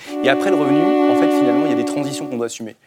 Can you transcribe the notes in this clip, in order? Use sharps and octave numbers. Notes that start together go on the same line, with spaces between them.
D4 F#4